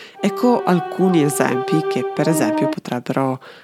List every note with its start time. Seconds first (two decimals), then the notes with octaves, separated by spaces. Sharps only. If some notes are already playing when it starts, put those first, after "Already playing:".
0.18 G4
0.59 F#4
1.00 G4
2.23 D#4